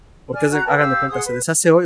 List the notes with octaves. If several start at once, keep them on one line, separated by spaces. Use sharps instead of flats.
D5 G#5 F6
F#4 A#5
A#4 B4 G5 A5
G4 C5 F5 E6
G#4 F#5 C6 D#6
B4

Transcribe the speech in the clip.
Porque de- hagan de cuenta, se deshace hoy.